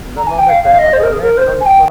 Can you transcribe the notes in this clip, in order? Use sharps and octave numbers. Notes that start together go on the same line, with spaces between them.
A#5
G#5
G5
F5
F5
D#5
C5
G#4
A#4
G#4
A#4
C5
G#5
G5